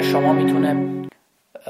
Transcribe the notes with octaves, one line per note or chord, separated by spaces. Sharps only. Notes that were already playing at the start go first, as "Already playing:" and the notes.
Already playing: C#3 F#3 C#4 F#4